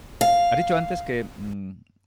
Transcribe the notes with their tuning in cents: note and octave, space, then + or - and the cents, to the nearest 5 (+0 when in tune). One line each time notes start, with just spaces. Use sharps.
F5 +0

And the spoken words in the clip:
has dicho antes que mm,